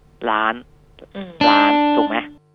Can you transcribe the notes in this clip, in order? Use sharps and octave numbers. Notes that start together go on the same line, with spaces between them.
D4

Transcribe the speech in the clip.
ล้านอืมล้านถูกไหมอืม